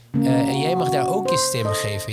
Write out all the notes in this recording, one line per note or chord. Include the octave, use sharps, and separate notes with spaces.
C#3 A#3
F#4
C5
A4 D#5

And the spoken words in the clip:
Uh, en jij mag daar ook je stem geven.